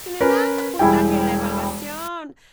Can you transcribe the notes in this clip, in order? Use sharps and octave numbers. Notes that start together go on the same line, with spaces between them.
C#4 A#4 B4
E1 G3 E4 G#4 G5